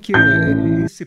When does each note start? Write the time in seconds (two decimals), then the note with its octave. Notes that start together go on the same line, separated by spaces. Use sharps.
0.14 A1 G6
0.31 E3
0.47 A1
0.64 E3